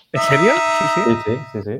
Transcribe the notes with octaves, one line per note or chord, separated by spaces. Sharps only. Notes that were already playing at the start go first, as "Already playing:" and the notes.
D#4 E5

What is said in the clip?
¿En serio? Sí, sí. Sí, sí, sí, sí.